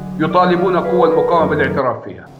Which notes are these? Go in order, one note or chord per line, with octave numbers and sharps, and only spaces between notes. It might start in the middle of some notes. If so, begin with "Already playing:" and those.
Already playing: D3 F#3 D4 D#5 F#5 G#5
D5
D#5
D5 F5
G#4 B4
G#4
A#4
F#2 D#3 A#3 A#4
G#4
A#4